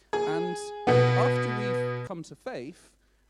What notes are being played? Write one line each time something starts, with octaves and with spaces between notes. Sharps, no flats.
G#4
B2 B3